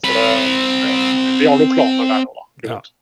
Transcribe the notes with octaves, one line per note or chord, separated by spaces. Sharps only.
C4 B5